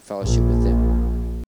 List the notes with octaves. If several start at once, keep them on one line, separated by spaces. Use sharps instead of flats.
A#1